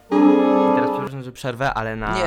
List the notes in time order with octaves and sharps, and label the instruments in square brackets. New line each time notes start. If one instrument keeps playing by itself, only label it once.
[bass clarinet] G3 [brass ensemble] C4 A4 [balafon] D4 [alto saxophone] G#4